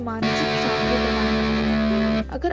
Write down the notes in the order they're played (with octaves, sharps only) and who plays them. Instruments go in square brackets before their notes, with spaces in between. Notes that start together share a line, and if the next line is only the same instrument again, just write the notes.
[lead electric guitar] A3 F#4